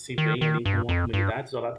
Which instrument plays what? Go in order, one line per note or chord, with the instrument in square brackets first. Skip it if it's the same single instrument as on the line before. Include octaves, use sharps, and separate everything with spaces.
[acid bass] D#3
D#3
G2
F2
G2